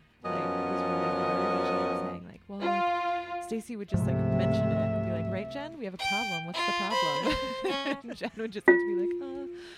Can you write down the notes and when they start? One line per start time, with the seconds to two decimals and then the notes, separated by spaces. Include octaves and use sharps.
0.24 F#2 F3 B3 C#4 D#5
2.62 F4
3.94 C#2 G#2 C3 F3 G#3 A3 E5
5.99 G5
6.54 F4
6.90 C5 B5
7.23 C5
7.69 C#4
8.68 F4